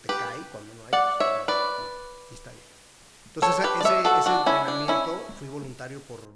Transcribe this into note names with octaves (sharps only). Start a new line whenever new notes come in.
G4 B4
D5 F#5
C#5 E5
B4 D5
A4 C#5
G4 B4
D5
C#5 E5
F#4 A4
D4 F#4
C#4 E4
D4
C#4 E4